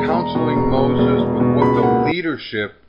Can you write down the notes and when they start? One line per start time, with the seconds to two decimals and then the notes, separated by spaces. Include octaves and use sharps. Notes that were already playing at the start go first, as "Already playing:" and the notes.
Already playing: E1 A#5
0.14 E1
0.35 B2
0.56 E1
0.77 B2
0.98 E1
1.19 E1
1.40 B2
1.61 C#2 B5
1.82 A#3 F#5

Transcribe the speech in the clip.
counseling Moses with what the leadership